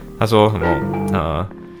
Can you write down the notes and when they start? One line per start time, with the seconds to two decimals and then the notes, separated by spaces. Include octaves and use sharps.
0.61 E4 F4 B4
0.81 G1
0.94 G#5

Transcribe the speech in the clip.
他说什么呃。